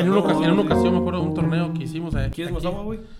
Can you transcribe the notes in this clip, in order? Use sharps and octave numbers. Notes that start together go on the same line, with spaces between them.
G3 C#4 D#4
F2 F#3 A#3 C5
D#3
E3
D1 A1 A3